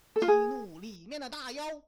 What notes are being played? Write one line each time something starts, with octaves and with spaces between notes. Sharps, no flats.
A4
F4
G#4